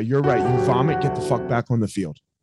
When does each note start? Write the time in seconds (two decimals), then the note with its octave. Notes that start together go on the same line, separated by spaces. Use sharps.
0.23 E1 F#4
0.40 D2
0.45 G4
0.56 F#3
0.67 E1 G4
0.88 F#3 F#4
1.04 D2
1.20 F#3
1.36 C3